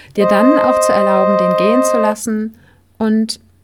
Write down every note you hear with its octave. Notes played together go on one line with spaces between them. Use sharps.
C5 D#5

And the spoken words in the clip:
dir dann auch zu erlauben, den gehen zu lassen und